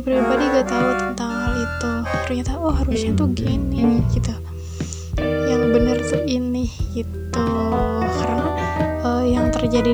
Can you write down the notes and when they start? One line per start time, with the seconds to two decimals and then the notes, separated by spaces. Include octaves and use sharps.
0.15 A#3 F#4 G#4 A#4
0.36 B3 C4 D4 A4 C5 C#5
0.66 F#4 D5 F5
1.29 D4 A5 F6
2.05 C5 C#5 D#5 G5 G#5 C#6
2.70 C#2
2.91 A3
3.06 F#2
3.38 A2
3.50 B1
3.78 A#3
3.98 A#1
5.18 D#3 B3 A#4 D5
7.33 C4
7.55 E5
7.72 B3
8.01 F#4
8.15 D4
8.38 D4
8.58 G4
8.76 D#4
9.36 D#4
9.75 B4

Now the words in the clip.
pribadi gak tahu tentang hal itu. Ternyata oh harusnya tuh gini gitu. Yang benar tuh ini gitu. Karena uh, yang terjadi